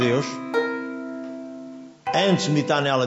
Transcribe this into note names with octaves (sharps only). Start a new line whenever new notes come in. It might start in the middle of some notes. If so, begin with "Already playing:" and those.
C4 E4 D#5
A#4
B4 C5 G5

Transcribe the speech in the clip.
Deus, antes de meditar nela